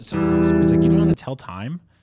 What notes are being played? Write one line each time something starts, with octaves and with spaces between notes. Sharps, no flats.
E2 E3 G3